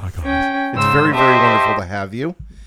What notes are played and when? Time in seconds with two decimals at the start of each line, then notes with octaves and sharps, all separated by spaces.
0.23 C#4 G5
0.74 G#2 C#3 C5 E6
1.13 G4 C5 D#5 E5 A5